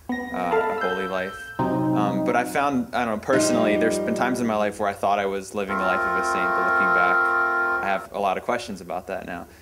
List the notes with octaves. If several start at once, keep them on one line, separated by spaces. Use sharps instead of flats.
B3 A#6
A4 F5 A5 B5
E6 G6
C3 F#3 C4 D#4
F3 G3 D#4 F4
A3 C4 F4 A#4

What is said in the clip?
uh, a holy life. Um, but I found, I don't know, personally, there's been times in my life where I thought I was living the life of a saint, but looking back, I have a lot of questions about that now.